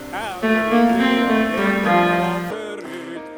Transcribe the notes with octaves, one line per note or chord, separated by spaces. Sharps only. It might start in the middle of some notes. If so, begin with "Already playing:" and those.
A3
A#3
C4
A3
G3
F3